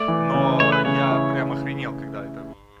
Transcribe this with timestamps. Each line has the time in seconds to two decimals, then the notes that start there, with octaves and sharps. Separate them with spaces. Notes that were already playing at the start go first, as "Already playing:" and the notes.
Already playing: A3 D5
0.08 E3
0.34 C#3
0.60 A3 C#5
0.72 B4
0.85 C#3 C#5
1.11 E4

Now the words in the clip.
но я прям охренел, когда это